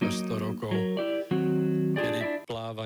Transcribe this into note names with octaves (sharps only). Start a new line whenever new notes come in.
F#3 A#3 D#4
F#3 A#4
E4 G4 D5
D#3 F#3 C4 F#4
D4 F4 G4 G#4 D5
D4 E4 D5 E5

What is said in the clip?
až 100 rokov, kedy pláva